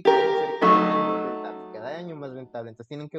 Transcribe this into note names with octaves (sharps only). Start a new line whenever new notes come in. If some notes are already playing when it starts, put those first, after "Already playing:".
G4 A#4
F#3 A3 D#4 F#4